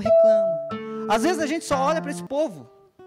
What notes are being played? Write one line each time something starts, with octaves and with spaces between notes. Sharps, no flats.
E5
A3
F3